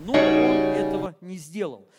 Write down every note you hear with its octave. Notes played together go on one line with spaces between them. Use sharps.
C#3 G3 D#4 F#4 C#5